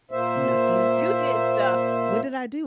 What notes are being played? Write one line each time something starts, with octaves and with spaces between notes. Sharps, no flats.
A#2 A#3 C5 E5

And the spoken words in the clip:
nothing. You did stuff. What did I do?